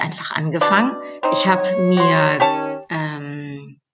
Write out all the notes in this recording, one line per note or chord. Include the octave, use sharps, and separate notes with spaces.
B2 D4 D5
C4 D#4 C#5
F#4 C6
D#3 C#4 G4 C#5 A5